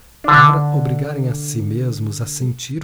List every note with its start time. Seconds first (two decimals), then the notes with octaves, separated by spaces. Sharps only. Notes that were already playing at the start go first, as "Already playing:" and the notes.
0.24 D3 D4